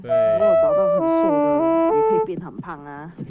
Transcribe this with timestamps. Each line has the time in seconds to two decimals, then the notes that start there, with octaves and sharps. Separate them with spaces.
0.10 E5
0.40 E5
0.69 D5
1.00 E4
1.29 D4
1.60 E4
1.90 A4